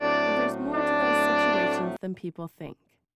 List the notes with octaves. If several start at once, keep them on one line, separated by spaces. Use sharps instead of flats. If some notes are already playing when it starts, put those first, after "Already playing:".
Already playing: A2 F#3 A3 C4 D4 D5
D4 D5